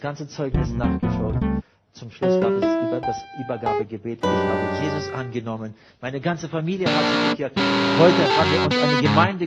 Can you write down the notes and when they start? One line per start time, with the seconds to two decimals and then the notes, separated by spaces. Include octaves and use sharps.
0.54 G1 C2 D3 F3
0.67 B1 A#2
0.83 D#2 F#3 A3 C4
1.03 D#1 A2 F3 B3
1.29 C#2 B2
1.41 C#2 G3 A3 C4
2.22 F#3
2.42 G3
2.62 E4
3.03 G5
3.66 G#4
4.23 F#2 G3 G#3 D4 G4 B4
6.86 A#3 D4
7.57 G3 C#4
8.26 G4 A4
8.40 F#2 F#3
8.71 B3
9.05 G#2